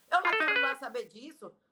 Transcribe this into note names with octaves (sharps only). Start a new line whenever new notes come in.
F4
A4
D#4
G#4
B4